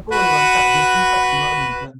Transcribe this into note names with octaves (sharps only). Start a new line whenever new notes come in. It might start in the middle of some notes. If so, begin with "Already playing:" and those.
F#4 B4